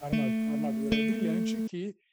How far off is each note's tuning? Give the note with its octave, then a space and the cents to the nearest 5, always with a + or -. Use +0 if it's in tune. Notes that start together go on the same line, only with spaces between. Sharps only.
A3 +10
A3 +15